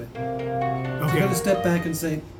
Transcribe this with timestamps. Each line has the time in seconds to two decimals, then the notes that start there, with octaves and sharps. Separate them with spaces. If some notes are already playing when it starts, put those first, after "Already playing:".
0.15 C3 A#3
0.39 A#3
0.61 F#4
0.85 D4
1.08 F#4
1.30 A#3
1.54 G2 D#5
1.77 D#5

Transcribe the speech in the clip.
it. So Okay. you've got to step back and say,